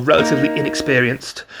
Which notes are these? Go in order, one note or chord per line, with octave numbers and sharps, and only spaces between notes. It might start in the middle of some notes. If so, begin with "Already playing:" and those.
A#3 D#4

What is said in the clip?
relatively inexperienced